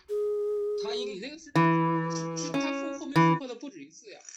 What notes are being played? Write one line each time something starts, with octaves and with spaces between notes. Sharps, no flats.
G#4
E3
C#4
E3